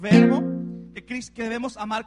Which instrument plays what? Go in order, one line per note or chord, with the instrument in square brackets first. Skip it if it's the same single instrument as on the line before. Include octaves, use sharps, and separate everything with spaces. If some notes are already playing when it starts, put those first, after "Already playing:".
[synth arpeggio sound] F3 A#3 C4